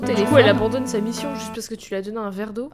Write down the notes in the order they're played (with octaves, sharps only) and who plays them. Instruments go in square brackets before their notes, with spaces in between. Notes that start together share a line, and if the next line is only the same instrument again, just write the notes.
[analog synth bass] G#2 [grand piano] B3
[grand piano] A3
B3
[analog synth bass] A2
G#2
F2
[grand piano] A3